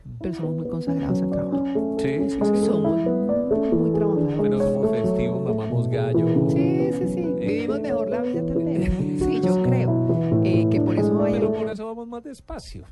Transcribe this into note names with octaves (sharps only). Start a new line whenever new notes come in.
E4
B3
B3
C#4
F#3
D5
C#4
A3
A4
C#4
G#3
A4
E4
B3
D5
A3
E3
G#4
D4
G#3
C#5
A3
F#3
A4
A3
B2
G#4
E3
C#3
C#4
B3
F#3
B4
D4
A3
C#5
B3
E3
E3
F#3
D3
F#4
F#3
B2
E4
E3
A2
A2
D4
G#3
D5
A3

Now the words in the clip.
pero somos muy consagrados al trabajo. Sí, sí, sí. Somos muy, muy trabajadores. Pero somos festivos, mamamos gallo. Sí, sí, sí. Eh, Vivimos mejor la vida tal vez, ¿no? Sí, yo Sí. creo. Eh, que por eso hay Pero algún- por eso vamos más despacio.